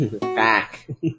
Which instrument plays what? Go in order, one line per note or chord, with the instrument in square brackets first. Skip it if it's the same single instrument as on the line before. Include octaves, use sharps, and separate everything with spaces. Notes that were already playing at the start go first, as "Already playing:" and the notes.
[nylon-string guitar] F#4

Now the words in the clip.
Back.